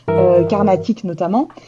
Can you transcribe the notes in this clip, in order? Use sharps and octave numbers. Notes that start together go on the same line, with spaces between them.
G2 E3 A#4 E5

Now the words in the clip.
euh, carnatique notamment.